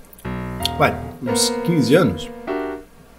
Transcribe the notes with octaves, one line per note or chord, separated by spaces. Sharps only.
B1
E1 F5 A#5
A#3 B3 A#4 C5
D4 F#4 G4 A#4 E5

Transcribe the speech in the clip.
Vai, uns 15 anos.